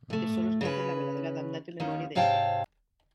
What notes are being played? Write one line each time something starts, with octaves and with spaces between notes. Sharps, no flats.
A2 A3
C#3 C#4 B4
D#2 D#3 C#4
G#2 C3 C#5 F5 G5 A5